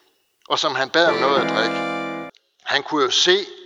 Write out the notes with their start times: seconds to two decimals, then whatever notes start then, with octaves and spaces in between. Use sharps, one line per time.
1.06 F3 A3 E4 G4 D5
1.36 E3 G#3 C4 D5 F5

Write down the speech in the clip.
og som han bad om noget at drikke. Han kunne jo se,